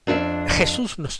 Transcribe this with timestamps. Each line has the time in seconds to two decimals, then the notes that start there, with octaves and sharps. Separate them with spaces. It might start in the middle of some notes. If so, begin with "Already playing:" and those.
0.07 F2 D4 G#4 E5